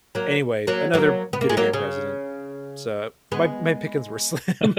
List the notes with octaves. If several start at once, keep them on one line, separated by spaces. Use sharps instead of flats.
F#3 A#3
F#3 A#3
F#3 A#3
B3
A#3
G#3
F#3 A#3
C#3
G#3 B3